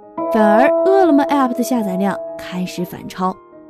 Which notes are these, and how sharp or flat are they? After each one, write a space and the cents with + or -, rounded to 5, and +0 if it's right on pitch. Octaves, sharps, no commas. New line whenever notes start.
E4 +10